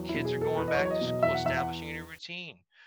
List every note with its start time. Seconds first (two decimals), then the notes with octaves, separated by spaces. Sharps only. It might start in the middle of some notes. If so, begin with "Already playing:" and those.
Already playing: E2 F#3
0.09 E4
0.14 B2
0.25 G#4
0.36 E2
0.41 A4
0.57 E2 B4
0.68 D#5
0.75 C#5
0.79 F#3
0.85 C#5
0.91 D#5
1.01 B2
1.06 D#5
1.23 E2 E5
1.34 F#5
1.45 E2 E5
1.57 F#5